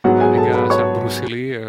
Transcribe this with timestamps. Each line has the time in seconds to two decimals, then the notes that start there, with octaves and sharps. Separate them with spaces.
0.04 G#2 F#3 B3 F#4 F#5
0.21 G#4 G#5
0.37 A4 A5
0.54 B4 B5
0.70 C#5 C#6